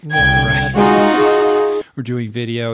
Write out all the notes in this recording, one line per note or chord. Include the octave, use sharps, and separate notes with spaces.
C2 G5 G#6
G#3 D#4 F4 F#4
G#4